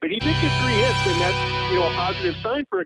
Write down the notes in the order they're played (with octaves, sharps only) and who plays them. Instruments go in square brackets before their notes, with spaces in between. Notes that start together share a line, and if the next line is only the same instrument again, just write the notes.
[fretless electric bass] C2 G2 G3 [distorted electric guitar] E3 [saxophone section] F#3 B3 [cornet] G5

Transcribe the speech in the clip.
But he did get three hits, and that's you know a positive sign for a